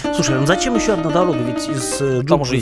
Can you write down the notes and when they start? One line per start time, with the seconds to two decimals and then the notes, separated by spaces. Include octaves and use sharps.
0.04 D4
0.28 D#4
0.52 F4
0.75 D#4
0.98 D#4
1.09 D4
1.21 D#4
1.33 D#4
1.45 D4
1.56 D#4
1.68 D#4
1.80 G4
1.92 C5